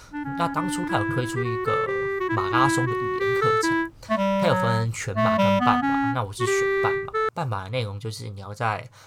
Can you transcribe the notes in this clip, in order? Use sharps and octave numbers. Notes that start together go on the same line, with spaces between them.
D4
C#4
D4
E4
E4
G4
F#4
A4
G4
F#4
E4
F#4
E4
F#4
G4
A4
E4
A3
G3
F#3
A3
G3
B3
C#4
F#4
G4
A4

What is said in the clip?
那当初他有推出一个马拉松的语言课程，它有分全马跟半马。那我是选半马，半马的内容就是你要在